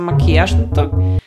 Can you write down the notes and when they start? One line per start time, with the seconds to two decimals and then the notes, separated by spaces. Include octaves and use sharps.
0.11 C#3
0.21 E2
0.32 E2
0.51 E2
0.72 F#2
0.92 F#2